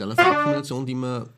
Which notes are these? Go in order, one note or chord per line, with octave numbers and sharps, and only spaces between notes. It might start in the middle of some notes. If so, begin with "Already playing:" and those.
F4
F#4
D4